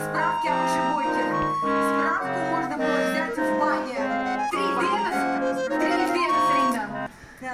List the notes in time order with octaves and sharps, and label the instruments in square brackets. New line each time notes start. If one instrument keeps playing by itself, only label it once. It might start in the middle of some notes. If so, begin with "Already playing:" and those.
Already playing: [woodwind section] G#2 D#3 G#3
[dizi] C6
A#5
[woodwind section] C3 F3 C4
A#2 F3 G#3 D#4
[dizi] C#6
[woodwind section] D#3 G#3 C#4
[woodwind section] F#2 C#3 F#3 C4 [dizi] F#5
[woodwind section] D#3 F#3 C4 [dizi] D#5
[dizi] C#5
A#4
[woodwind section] C3 F3 G#3 D#4 [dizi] C5
[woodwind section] F2 C#3 G#3 C4 [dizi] C#5
[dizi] F5
F#5
G#5
[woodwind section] G#2 F#3 C#4 [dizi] C#6 D#6
[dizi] C6
A#5
[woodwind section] G#2 F3 A#3 C#4 [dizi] F#5
[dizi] C5
C5
[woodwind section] F#2 F3 C4 D#4 [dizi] C#5
[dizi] D#5
F5
F#5
F5
C6
[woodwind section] C3 F3 A#3 D#4 [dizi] C#6
[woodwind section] C#3 G#3 C4